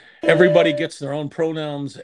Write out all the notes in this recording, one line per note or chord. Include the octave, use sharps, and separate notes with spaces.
E4 D5